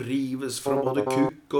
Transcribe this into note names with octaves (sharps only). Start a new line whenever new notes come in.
C#3
C#3
C3
G#2
C3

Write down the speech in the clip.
rives fra både kukk